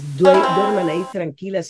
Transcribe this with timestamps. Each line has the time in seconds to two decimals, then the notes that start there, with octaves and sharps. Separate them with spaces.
0.25 C#4
0.34 E4
0.43 C4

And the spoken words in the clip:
duerman ahí tranquilas,